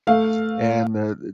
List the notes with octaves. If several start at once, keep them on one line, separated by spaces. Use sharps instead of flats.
A3 F5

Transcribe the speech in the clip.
And uh,